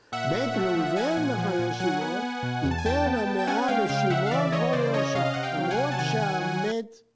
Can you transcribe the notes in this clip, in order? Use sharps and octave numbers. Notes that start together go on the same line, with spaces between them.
A#2 E5 F#5
A#2
A3
F3
F3 F#5 G#5
A#2
F3
A#2
F#3 F#5 G#5
B3
B3
B2
E2
A5
G#5
E2 G5 A5
B3
B3
G5
C#4 F#5 G#5
G#3 F5 G5
C#3 F5 G5
C#3 E5 F#5
F5
E3 D5 E5
E3 C#5 D#5
C#3 C5 D5
C#4 C#5 D#5
C3 D#5 F5
F5
C3 F#5
F5 G5
F#3
F#5 G#5
C3
A5
D#3 F#5 G#5
D#3
F#3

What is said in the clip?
בית ראובן בחיי שמעון, ייתן המאה לשמעון או ליורשיו, למרות שהמת,